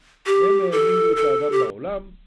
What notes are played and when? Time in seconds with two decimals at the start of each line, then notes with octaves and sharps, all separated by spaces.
0.26 G4
0.72 A4
1.16 A4
1.52 G4